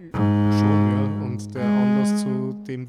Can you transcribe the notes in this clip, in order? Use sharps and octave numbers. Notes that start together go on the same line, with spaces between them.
G#2
G#3